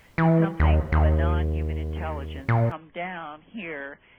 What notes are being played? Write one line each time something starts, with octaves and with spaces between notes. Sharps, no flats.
E3
D#2
D#2
A#2